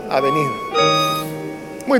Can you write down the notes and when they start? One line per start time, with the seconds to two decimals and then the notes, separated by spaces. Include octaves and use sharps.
0.19 C#6
0.75 D#6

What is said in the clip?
a venir. Muy